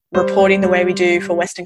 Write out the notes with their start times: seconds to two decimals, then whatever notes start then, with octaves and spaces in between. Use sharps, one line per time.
0.15 G3 C5
0.39 G3
0.63 G3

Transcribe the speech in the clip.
reporting the way we do for Western